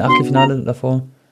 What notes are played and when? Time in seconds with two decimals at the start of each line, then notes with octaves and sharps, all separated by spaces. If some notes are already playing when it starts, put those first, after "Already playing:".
0.07 B3 D4 F#4 C6
0.36 A#5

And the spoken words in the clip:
Achtelfinale davor,